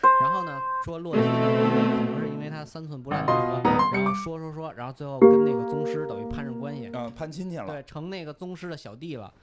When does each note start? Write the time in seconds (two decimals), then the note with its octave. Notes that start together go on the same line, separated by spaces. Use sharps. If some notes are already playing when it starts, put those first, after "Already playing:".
0.03 C5
1.15 B2 A3 C4
3.11 G#1
3.28 B2 F4 D#5 C6
3.65 D#1 B3 D#4 A#5
3.79 C6
3.93 G3 C#7
4.06 D6
5.22 A#3 G4